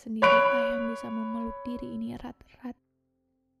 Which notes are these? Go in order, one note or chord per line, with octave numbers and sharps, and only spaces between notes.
C#5 B5 F#6 D7 F7